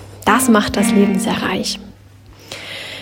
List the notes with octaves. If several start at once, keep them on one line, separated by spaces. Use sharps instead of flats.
G#3 C4
G3 A#3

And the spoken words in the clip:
Das macht das Leben sehr reich.